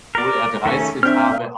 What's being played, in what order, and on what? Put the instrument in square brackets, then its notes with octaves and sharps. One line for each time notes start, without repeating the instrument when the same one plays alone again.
[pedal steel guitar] A#4 D5
D#3 A3 C#4
[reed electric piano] C4 D4 [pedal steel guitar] E5 G5 F6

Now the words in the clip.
wohl erdreistet habe,